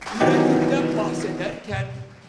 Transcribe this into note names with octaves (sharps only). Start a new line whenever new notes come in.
B2 D#3 E3 F#3 G4